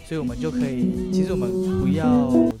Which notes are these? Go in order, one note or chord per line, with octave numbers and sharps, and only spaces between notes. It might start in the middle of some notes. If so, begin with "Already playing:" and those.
B3
B3
F#3
F#3
F#3
F#2
B3
E4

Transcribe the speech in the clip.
所以我们就可以，其实我们不要，